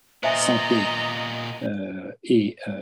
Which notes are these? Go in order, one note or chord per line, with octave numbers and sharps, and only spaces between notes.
A#2 B3 C5 D#5 E5 G#5 A#5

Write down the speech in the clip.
santé et